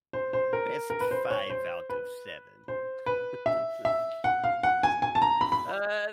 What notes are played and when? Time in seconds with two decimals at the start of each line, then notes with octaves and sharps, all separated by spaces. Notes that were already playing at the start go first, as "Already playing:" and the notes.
0.13 C5
0.33 C5
0.53 A#4
0.90 A#4
1.01 B4
1.11 C5
1.31 C#5
1.50 C5
1.90 B4
2.68 C5
3.06 B4
3.46 E5
3.85 E5
4.24 F#5
4.44 F5
4.63 F#5
4.83 G#5
5.02 G#5
5.15 A5
5.22 A#5
5.41 B5
5.52 B5